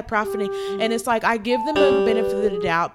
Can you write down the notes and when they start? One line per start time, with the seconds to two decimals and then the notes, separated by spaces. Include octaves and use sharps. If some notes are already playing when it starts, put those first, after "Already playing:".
0.22 G4
1.50 A5
1.76 G3 C#4
2.05 B4
2.52 G#4